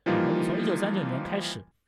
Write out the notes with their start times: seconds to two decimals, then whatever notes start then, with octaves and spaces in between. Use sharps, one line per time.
0.06 E3 F3 G3 A#3 D#4 F4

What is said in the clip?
然后从一九三九年开始，